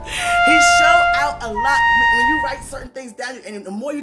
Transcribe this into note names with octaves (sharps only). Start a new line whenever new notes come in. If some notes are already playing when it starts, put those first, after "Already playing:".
F5
A#5